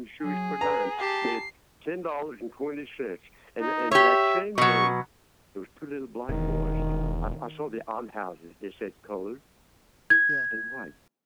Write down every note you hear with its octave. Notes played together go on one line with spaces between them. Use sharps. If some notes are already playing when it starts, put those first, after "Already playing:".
F#3 G#4
B4 A#5
G4 A5 C7
D#4
G4 C#5 E5
B2 F#3 C#6
E1 D#3
G#6